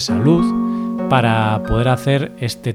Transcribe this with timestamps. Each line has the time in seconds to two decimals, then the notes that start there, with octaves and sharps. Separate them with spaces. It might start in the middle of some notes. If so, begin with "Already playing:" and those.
0.08 F#3 A#3 G#4
0.37 A#3 C#6
0.98 F#3
1.64 D#6 G6